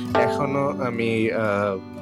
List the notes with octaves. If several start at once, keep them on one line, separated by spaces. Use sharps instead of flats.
G3 A3